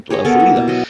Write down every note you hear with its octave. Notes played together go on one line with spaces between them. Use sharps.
G4 G#4 C#5 D#5
B3 A4 A#4
A#3 E4
B2
F#3 D#5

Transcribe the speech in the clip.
toda su vida.